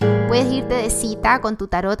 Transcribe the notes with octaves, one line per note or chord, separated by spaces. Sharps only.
A2 E3 G3 A#3 G#4